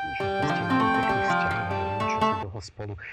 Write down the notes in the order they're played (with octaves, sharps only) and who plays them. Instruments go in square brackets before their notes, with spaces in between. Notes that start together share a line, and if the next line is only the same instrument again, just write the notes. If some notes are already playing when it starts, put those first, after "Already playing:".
Already playing: [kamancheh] G5
[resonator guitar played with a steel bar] G3
D3
F3
C4
A3
C4
A3
G3
F3
F3
[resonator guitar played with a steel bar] G3 [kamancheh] A5
[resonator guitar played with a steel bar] A3
A3